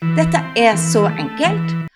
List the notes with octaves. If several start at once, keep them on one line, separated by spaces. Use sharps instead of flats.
E3
C4
E3
A3
E3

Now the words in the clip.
Dette er så enkelt